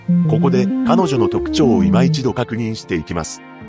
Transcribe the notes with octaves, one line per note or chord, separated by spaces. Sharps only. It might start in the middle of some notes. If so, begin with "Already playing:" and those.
F3
D#3
F3
G3
C4
A#3
G4
F4
F4
D#4
A#3
G3
F3
D#3